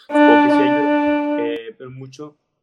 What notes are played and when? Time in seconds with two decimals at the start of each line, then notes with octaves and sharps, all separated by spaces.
0.12 D4
0.54 D4